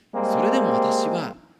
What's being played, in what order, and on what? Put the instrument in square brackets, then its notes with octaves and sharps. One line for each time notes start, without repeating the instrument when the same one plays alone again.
[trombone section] G3 G#3 A#3 C4